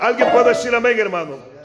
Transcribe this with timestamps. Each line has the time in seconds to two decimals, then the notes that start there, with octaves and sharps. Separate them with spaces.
0.21 C#5 D#5
0.27 F5
0.32 D5 E5
0.45 D5 E5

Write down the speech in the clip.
Alguien puede decir amén, hermano.